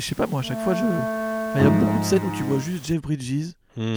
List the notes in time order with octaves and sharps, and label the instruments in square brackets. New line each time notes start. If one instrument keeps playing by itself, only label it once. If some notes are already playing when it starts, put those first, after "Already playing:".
[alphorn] A3
[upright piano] G#2 F3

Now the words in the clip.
Je sais pas, moi, à chaque fois, je. Enfin, il y a beaucoup de scènes où tu vois juste Jeff Bridges Hmm.